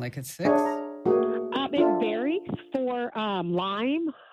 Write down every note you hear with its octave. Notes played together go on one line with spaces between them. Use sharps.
D4 G#4 C#5 E5 F#5 G#5
A#5
A3 A#3 F#4 G#4
D4 F4 A4 E5